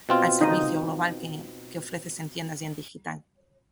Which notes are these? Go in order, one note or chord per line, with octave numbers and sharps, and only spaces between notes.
B2 C4 F4
D#4 D#5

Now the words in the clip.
al servicio global que, que ofreces en tiendas y en digital.